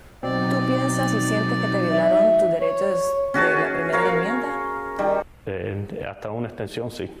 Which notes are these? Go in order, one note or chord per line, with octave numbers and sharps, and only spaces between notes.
B2 F#3 C4 D#4 D5
E5
C#5
C#4 F#4 G#4 A5
A#4 C#5 F5
D#3 G3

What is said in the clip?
¿Tú piensas y sientes que te violaron tus derechos de la primera enmienda? Eh, hasta una extensión, sí.